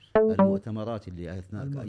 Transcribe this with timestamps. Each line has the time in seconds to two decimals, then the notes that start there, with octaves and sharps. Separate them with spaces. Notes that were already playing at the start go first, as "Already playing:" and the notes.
0.15 A3
0.39 G3